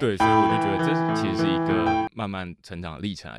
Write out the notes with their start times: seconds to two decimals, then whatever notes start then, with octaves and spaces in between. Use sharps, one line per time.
0.20 A2 G5 B5
0.49 E3
0.79 E3
1.09 A2
1.39 E3
1.69 A2
1.86 G5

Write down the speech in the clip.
对，所以我就觉得这其实是一个慢慢成长的历程啊。